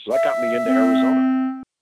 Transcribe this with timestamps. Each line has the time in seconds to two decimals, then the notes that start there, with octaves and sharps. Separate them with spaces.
0.12 E5
0.66 C4